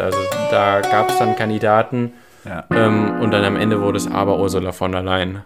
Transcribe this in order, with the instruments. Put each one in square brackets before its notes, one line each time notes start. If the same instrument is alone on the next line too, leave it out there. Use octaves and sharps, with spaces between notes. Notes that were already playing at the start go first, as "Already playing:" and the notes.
[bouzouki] C#5
D4
F#4
F#4
[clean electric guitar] F3 B3 D4 F4 G#4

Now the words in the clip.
Also da gab es dann Kandidaten ja. ähm, und dann am Ende wurde es aber Ursula von der Leyen.